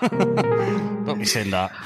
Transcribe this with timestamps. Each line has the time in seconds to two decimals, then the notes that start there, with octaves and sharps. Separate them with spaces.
0.12 C3 E3 G3 A#3 A#4
0.44 A#2 A#4
0.52 G#4
0.59 G4
0.68 G#3 G#4
0.76 G3